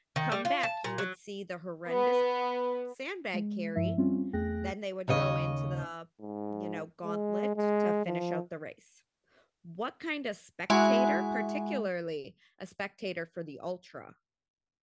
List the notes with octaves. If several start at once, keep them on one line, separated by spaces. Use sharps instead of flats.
D#3
G3
F4
A5
A#2
F#3
B3
G#3
G2 F3 E4 E5
G3 C4 C#4 F4
E2 A3 G#4 G5 F#6 A#6
D#2 C#3 C#5 D#5
G#2
G#3
G#3
F3
G#3 E4 F#4 G#4 E5 G#5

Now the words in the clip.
come back. You would see the horrendous sandbag carry. Then they would go into the you know, gauntlet to finish out the race. What kind of spectator, particularly a spectator for the ultra,